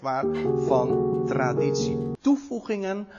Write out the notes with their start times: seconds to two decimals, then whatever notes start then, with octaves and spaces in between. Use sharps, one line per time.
0.22 D#2 G4
0.44 C#3 F#4 G#4
0.67 F#3 G4 A4
0.89 D#2 F#4 G#4
1.12 D#2
1.34 C#3
1.57 F#3 G#4 A#4
1.79 D#2